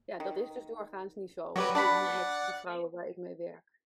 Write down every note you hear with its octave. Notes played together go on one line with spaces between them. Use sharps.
D#3
F#3 F#4 G4 B4 C#5 D5
D4 F#4 D5 F#5 B5